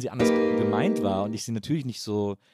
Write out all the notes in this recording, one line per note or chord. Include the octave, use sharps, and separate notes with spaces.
A#3 D#4 G4 B4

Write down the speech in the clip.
sie anders gemeint war und ich sie natürlich nicht so